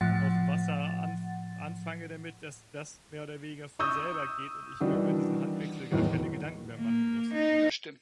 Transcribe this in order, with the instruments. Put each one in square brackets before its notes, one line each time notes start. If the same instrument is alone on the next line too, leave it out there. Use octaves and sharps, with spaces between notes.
[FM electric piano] A2 F3 F#5 A6
[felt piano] C#6 D#6 E6 G6
D#3 E3 G3 D4 F#4
E2 A2 D#3 E3 F#3
[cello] A#3
D#4